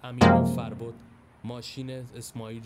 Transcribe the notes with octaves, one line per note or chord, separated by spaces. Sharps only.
F#2 C3 F3 G#3 A#3